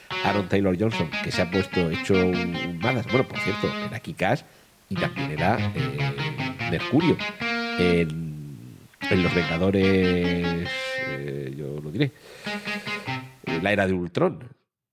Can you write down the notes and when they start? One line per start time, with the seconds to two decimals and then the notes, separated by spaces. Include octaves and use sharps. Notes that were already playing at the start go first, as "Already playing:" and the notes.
0.12 F#3
0.93 F#3
1.13 G#3
1.34 A#3
1.54 C#4
1.74 C#4
1.94 C4
2.14 A#3
2.35 A#3
2.54 C4
2.83 C4
3.09 C4
3.35 G#3
4.98 F3
5.18 C#3
5.38 C3
5.58 G#2
5.78 C3
6.00 C#3
6.19 D#3
6.40 C3
6.60 A#2
6.80 F3
7.01 F#3
7.20 G#3
7.41 A#3
9.03 C#4
9.15 C4
9.30 A#3
9.42 C4
9.83 A#3
10.04 C4
10.24 C#4
10.44 C#4
10.65 C4
12.46 G#3
12.67 G#3
12.87 G#3
13.07 C3
13.48 C3